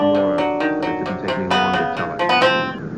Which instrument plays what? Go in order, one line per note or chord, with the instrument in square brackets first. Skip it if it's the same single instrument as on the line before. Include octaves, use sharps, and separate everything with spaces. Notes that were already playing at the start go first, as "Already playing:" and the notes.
Already playing: [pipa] D3 D4
C3
F#3
D#3
F#3
C3
C3
C#3 B3
C#3
C#3
F3
B3
F3 C4